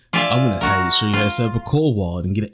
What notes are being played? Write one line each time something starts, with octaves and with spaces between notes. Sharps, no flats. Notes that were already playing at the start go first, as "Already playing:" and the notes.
F4 D5 E5 F5 G#5
F#4 A#4
F4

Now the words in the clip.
I'm going to show you how to set up a cold wallet and get an